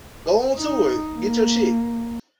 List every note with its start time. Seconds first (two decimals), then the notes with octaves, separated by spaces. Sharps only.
0.57 D#4
1.16 A#3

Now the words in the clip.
Go on tour. Get your chick.